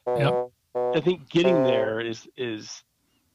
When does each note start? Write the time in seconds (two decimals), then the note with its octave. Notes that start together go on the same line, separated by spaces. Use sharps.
0.07 B2
0.17 A#2
0.25 B2
0.75 B2
1.44 C3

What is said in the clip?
yep. I think getting there is is